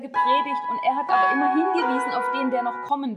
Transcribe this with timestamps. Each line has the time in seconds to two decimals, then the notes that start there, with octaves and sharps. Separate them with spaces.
0.14 G#5 B5
1.09 F#4 G#5
1.78 A#4 B4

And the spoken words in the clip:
gepredigt und er hat aber immer hingewiesen auf den, der noch kommen